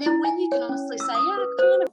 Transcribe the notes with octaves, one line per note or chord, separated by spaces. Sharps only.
E4
G#5
C#5
C#4
E6
D#6
B4
C5